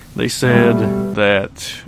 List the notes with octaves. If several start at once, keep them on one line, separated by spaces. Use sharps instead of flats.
B2 G3 A3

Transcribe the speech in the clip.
they said that